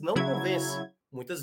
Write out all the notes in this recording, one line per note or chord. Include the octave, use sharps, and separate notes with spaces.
C#3 F#3 E4 G#6